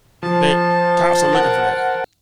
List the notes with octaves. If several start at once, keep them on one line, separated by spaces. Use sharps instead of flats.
F3 C5 A5
A#4 F#5